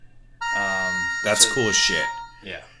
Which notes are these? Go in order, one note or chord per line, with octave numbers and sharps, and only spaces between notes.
A#5 F6